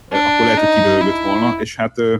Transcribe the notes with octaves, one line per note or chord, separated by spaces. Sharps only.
D4
D#4
E4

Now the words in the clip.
akkor lehet, hogy kiröhögött volna, és hát